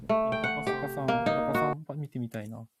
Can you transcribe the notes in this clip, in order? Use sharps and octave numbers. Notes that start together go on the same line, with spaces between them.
A3
G5
F#5
G4
A#3
D#4
F#4